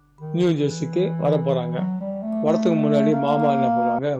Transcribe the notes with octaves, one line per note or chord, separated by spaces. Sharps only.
D#3
E3
F#3
G3
A3
A3
A#3